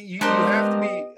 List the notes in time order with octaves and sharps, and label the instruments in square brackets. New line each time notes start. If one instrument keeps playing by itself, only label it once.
[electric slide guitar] G#3 A5 [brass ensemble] B3 G4 D#5 [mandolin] D4 A#4 C5